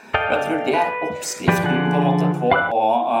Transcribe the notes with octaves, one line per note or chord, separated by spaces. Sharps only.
A4 D5 D#5 F5 G5
B4
F3 G4 B4 D5
D3 F3 G#4 D5 F#5
F5 B5 D6 E6 F#6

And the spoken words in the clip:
og Jeg tror det er oppskriften på en måte på å,